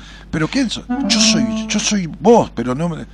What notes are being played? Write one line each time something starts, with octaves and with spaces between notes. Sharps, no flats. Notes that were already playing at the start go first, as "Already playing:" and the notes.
B3
C#4
G3
A#3
A3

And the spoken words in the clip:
¿Pero quién sos? Yo soy, yo soy vos, pero no